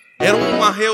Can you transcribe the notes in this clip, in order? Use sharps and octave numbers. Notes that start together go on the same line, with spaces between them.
B2 D#4 F#4
E4 G#4
F#3 C#4 E4
B3 D#4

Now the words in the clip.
era uma,